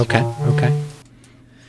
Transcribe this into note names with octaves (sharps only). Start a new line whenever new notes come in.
A#2
D3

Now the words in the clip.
Okay. Okay.